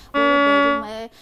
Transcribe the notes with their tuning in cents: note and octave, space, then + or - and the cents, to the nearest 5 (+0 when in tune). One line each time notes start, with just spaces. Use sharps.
C#4 +40